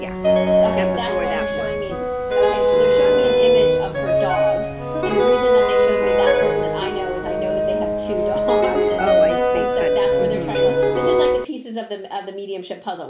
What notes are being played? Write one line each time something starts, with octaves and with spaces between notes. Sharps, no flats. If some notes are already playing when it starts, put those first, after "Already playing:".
Already playing: F#3
F#2 D#5
C#5
D#5
C#4 C#5
G#3
D#2
B3
G#3 B4
G#4
B4
D#2
B3
D#3
C#3 C#5
D#5
C#5
F#5
C#3 D#5
B3
D#4
F#4
G#4
B3 B4
G#3
G#2
C#5
B4
D#3 G#4
D#3 F#4
G#3 D#4
G#2
G#3
G#2 G#4
F#4
G#4
F#2 D#5
F#5
D#5
B3 B4
D#4
C#3
D#4 B4
B4
G#4
B3 F#4